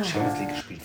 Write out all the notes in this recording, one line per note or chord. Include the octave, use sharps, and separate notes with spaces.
G#2
D3
A#2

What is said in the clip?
ah. Champions League gespielt.